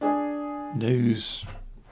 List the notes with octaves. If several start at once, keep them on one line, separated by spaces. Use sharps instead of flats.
D4 G#4